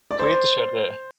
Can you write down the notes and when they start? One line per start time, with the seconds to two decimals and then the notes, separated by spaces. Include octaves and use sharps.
0.11 D5
0.19 C5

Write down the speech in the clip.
poetischere